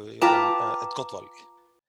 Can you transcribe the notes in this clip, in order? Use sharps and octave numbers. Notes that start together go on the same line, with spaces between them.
F4 B4 G5 A5 A#5 D6